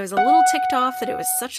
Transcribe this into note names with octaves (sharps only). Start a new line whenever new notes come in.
F#5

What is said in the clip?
was a little ticked off that it was such